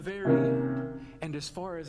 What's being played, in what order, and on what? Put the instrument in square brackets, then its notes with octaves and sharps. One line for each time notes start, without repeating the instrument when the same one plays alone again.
[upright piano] C3 D#3 A#3 C#4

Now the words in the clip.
very end. And as far as